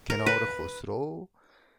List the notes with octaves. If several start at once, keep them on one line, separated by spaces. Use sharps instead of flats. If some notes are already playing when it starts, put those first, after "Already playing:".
A#4
B4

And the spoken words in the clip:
کنار خسرو.